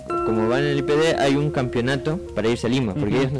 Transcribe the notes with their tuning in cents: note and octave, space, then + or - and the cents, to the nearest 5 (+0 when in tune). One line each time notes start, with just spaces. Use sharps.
F4 -10 E6 +35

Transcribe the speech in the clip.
como van en el IPD hay un campeonato para irse a Lima, porque ellos no